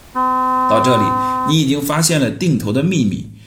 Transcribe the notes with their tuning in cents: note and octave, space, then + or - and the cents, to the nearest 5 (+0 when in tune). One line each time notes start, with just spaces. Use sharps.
C4 -40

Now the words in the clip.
到这里，你已经发现了定投的秘密。